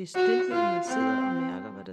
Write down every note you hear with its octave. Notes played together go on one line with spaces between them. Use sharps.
F#4
F4
C4